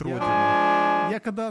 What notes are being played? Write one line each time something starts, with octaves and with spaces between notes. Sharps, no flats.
F3 G#3 D4 G#5